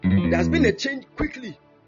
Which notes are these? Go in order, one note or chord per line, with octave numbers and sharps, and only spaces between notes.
F#2
G2
F3
E2